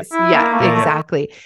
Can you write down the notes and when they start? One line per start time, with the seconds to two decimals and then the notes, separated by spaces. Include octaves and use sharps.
0.13 E4
0.34 A#3
0.54 A3
0.75 A3